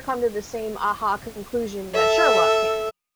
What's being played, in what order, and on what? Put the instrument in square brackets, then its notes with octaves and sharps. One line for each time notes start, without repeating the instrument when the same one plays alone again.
[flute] A4 [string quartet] E5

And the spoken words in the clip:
come to the same aha conclusion that Sherlock can,